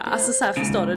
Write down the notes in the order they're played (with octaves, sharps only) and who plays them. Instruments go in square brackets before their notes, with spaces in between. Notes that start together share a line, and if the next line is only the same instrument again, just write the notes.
[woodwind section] C5
[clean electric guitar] G#2 C#3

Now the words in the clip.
Alltså så här, förstår du?